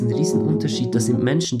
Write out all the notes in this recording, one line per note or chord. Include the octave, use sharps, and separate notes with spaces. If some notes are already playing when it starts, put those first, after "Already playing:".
Already playing: G#3
F#3
A2
A2
F#3
A2
C4 F#4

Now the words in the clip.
ein Riesenunterschied. Das sind Menschen,